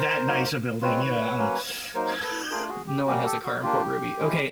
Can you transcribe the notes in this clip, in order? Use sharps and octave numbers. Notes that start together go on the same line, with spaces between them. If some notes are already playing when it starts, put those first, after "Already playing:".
Already playing: A#4 C5
F#3 A#3 D#4 F#4
G#3 C4 F4 B4 C#5
F#3 A#3 C#4
F#3 A#3 D#4 A#4 C5
A4 B4
A3 D4 F4 G#4 A#4
F#4 G#4
G4
G3 A#3 C#4 F#4 G4
G4 A4
F#4
A#3 D4 F4 G4
G#3 C#4 E4